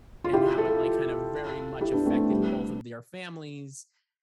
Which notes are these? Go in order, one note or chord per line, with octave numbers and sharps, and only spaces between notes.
F4
E4 G4
F4 A4
E4 G4
B3 D4
A3 C4
G3 B3